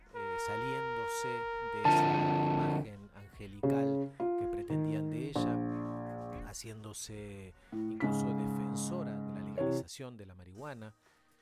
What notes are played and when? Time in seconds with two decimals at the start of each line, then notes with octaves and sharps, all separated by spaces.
0.15 A#4
1.85 D3 F3 A5
3.63 C#3
4.20 F4
4.70 D#3
5.36 A#1
7.72 A2
8.00 G#2 C#3 B6
9.58 C3 E3 C#5